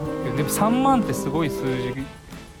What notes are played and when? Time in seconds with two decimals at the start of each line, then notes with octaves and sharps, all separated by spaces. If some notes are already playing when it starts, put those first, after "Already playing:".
Already playing: D#3 D4
0.08 C4
0.23 D#3
0.38 G#3
0.53 D#3
0.68 C4
0.82 D#3
0.98 G#3
1.13 G3
1.27 E4
1.43 G3
1.58 B3
1.72 G3